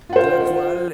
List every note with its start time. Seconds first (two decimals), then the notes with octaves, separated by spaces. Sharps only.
0.09 F4
0.13 F#5
0.16 C5
0.19 F5